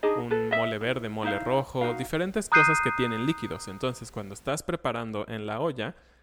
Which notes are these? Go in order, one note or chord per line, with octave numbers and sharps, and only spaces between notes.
D4 D#4 G#4 D#5
A4 B4
D#5 E5
E4
D#4 E4 C5 F5
D#4 F#4 F5
A#5 D#6 F#6 G6 C7 D#7